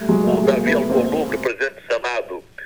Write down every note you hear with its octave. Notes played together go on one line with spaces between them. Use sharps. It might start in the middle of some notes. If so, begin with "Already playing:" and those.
Already playing: G3 A3
F#3 G#3
G3 A3
G#3 A#3
A#3
A3 B3
A#3 C4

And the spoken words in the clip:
o Davi Alcolumbre, presidente do Senado,